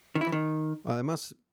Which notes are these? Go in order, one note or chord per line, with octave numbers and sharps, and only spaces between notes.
D#3
E4
E3
D#3